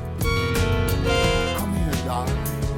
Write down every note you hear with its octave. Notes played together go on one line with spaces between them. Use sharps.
G2 C4 A#4 C#6
F#1 C#2 A3
A#4 C5 F5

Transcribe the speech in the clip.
come here, darling,